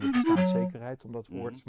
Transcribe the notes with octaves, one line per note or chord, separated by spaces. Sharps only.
C#4
B3
E4
F#3